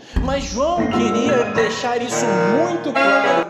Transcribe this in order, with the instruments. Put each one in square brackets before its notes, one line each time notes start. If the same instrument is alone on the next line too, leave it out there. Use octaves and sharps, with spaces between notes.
[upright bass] D4
[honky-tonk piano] G1 A2 A3 A#6 C7
G#2 F4 F#4 E6 F7
G#3 A#3 D4
A2 C3 G#6
D#5 F5 F6 D#7
A#1 C#5 B5 A#6
[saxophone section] A#2 D#3
C#4 F5
C#3 B3 C#4 E4 G#4 B4